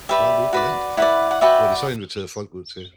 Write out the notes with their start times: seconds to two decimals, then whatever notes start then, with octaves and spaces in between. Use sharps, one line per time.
0.09 G4 B4 D5 E5
0.53 F#4 B4 D5
0.97 E4 B4 D5 F#5
1.31 F#5
1.41 F#4 B4 D5 E5 G5